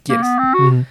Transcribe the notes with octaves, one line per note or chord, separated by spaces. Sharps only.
A#3
B3
C4
F#4